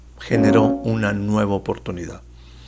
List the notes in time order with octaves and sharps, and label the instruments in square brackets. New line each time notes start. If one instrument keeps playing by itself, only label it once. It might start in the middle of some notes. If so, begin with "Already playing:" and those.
[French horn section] B2 F#3 A#3 C#4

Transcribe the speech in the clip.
generó una nueva oportunidad.